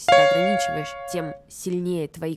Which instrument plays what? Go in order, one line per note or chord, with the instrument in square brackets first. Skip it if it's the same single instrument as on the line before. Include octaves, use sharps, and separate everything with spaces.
[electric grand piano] C#5 F5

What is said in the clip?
себя ограничиваешь, тем сильнее твои